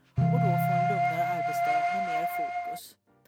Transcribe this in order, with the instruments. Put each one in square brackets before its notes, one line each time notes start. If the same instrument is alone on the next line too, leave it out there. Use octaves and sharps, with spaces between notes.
[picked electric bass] C3 E3 [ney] F5